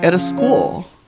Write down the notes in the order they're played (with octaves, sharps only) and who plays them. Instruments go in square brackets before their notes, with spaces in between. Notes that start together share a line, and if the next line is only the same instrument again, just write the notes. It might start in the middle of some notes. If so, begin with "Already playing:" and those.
Already playing: [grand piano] F3
C#3
[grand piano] D#3 [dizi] C#5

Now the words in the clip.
at a school